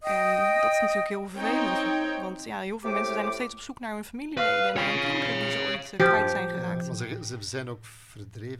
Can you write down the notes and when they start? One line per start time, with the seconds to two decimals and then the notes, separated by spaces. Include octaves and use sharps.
0.04 D#5 G5 D#6
1.36 C4 D#4 C#5 G5
2.84 A2 C3 G4 D6
4.37 B4 F5
4.76 F4 C#5 F5
6.00 F3 G4